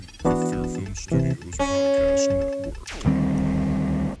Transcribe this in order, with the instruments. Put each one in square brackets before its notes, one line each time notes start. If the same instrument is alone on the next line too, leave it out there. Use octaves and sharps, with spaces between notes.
[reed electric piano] E3 B3 D4 F#4
C2 C3 E3
[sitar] C#4
[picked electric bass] D2 D#3 G3 C4